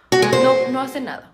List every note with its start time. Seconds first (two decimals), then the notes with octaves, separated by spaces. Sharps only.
0.12 F#4
0.22 G#3
0.33 C5